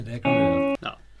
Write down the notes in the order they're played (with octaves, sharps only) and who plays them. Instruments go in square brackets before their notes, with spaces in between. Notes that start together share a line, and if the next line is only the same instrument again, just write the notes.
[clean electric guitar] E3 C#4